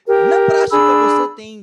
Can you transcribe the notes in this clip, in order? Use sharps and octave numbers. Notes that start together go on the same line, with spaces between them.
G4 A#4
D4 G#4 B5 E6